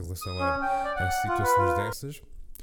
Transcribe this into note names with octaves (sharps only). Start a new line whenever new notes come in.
D#6
C#4
G5
D5
F#5
F4
B4
F4
A#4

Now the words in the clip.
relação a, a situações dessas.